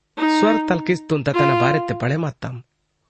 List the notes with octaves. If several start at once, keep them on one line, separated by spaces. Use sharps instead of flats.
D#4
F4